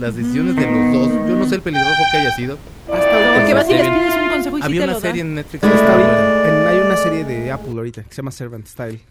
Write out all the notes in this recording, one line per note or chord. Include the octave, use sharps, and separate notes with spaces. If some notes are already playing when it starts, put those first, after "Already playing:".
D#3 B3
G5
F2 A#2 E4 D5
F4
G#3 A3 E4 D5